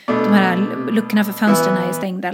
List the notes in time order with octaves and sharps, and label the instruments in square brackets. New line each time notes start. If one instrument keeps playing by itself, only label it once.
[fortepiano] B2 A3 D4 D5
E3 B3 E4 E5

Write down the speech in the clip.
de här luckorna för fönstren är stängda.